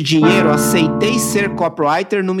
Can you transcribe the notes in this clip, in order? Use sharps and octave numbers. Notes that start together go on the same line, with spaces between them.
D#2 C#3 A3 D4 F4 A4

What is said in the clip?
dinheiro, aceitei ser copywriter numa